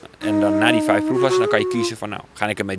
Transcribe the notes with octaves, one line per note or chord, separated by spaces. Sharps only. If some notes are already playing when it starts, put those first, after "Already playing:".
D#4
F#4
F#4
G#4
F#4
F4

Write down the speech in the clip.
En dan na die vijf proeflessen dan kan je kiezen van nou, ga ik ermee